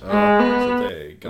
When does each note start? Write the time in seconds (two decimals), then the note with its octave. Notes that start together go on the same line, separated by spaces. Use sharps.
0.10 G#3
0.40 B3